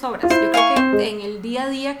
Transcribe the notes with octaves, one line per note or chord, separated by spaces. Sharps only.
F4
E4 C5
F5 G#5 C#6
C4 C5
G#3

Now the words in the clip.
sobras. Yo creo que en el día a día